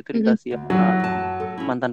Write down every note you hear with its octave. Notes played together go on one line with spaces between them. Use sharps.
D2
E3 F#3
F#2 A5
A4
C#4 E4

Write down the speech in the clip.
itu dikasih sama mantan